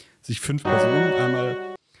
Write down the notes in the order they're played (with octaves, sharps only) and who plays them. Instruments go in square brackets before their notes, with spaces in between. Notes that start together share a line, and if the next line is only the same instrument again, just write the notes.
[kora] F#3 G3 D#4 [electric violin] F#4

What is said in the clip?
sich fünf Personen. Einmal